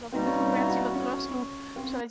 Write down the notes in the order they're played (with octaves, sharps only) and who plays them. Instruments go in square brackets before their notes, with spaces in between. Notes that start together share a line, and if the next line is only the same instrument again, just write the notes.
[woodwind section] B2 G3 A#3 D#4 [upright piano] C4
[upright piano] C#4
C#4
E4
F#4
C#4
C4